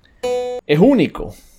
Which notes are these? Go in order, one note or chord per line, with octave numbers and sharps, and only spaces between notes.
B3